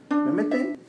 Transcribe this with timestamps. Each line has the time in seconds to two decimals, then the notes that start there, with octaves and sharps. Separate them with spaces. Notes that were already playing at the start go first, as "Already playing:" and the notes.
0.11 D4
0.51 E5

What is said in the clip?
Me meten,